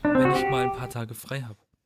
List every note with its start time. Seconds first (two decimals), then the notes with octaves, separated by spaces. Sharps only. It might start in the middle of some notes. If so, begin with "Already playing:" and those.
0.05 D4
0.15 C4
0.25 F#4
0.35 G4